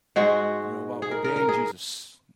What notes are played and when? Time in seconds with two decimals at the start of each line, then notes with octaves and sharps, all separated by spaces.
0.16 G#2 G#3 F#4
1.02 G#4
1.11 A#4
1.24 A#4
1.36 A#4
1.49 G#4